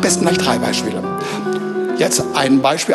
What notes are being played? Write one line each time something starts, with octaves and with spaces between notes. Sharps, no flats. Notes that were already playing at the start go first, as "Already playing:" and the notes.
Already playing: F#2
F4
D3
F#4
B3
F#3
D#3 G4
G#4
G#3 G4
F#4
E4 F#4
F#4
B3 F4
F4
F2 G4
C3